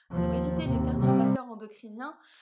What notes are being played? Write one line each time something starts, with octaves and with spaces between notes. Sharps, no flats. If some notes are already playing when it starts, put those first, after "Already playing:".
D#2 F3
D#2 C3
C3 G3